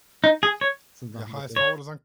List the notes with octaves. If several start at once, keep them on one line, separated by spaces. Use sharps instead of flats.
D#4
G#4
C#5
C#5